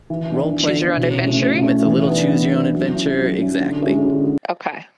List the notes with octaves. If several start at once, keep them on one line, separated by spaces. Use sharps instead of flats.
E3
B3 D4
E3
B3 D4
B2
A3 C#4 E4
B2
A3 C#4 E4
E3
B3 D4
E3
B3 D4
F#3
C#4 E4
F#3
C#4 E4
D3
G#3 C#4 E4
D3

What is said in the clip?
role playing. Choose your own game. adventure? It's a little choose your own adventure. Exactly. Okay.